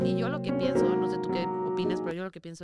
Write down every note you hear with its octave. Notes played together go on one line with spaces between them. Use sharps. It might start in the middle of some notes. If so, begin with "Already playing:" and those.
Already playing: C3 F#3 A#3 C4
C#4
C4
G#3 A#3 D#4 F#4
F#3
A#3 D#4 G#4 D#5